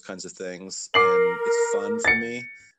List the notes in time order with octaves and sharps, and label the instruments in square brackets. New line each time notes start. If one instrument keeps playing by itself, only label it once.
[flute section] A#4 [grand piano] D6 C7 F#7
[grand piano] A6 C#7